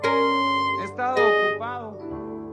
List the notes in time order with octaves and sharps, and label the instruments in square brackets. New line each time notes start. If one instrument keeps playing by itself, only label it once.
[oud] C#4 A#4 [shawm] C6
[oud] G#4 [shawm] D#5